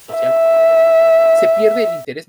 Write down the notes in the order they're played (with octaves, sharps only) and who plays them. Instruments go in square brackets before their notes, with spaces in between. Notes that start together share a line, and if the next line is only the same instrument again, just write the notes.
[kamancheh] E5